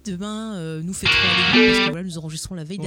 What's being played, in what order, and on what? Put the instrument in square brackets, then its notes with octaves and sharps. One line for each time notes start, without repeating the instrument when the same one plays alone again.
[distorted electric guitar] A#3 F#4
[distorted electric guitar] G3 [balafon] B3 A4